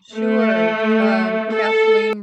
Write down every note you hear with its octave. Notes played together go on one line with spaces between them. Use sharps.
A3
A4